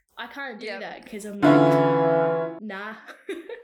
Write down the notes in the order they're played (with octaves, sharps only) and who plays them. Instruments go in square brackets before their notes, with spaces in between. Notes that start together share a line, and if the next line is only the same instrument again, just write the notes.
[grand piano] D3 [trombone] E3 [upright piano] C#4 E4 F4